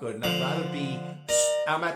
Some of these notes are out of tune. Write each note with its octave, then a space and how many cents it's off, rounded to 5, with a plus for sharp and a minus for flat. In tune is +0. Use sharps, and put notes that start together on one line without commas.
D3 +0 F3 +0 D6 +0
A#4 +5 D5 +40